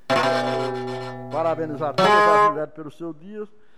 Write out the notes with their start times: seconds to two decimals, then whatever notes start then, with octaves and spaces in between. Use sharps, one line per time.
0.10 B2
0.16 A#2
0.23 B2
1.98 F#3
2.04 G#3